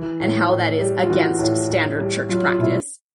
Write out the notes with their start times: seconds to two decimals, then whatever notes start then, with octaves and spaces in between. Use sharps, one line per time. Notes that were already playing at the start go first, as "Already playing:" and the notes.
Already playing: E3
0.20 A2
0.49 A2
0.79 G3
1.03 F4
1.10 E3 F#4
1.39 A2
1.70 A2
1.98 G3
2.29 F#3 F4
2.49 F4
2.58 B2 E4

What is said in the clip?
and how that is against standard church practice,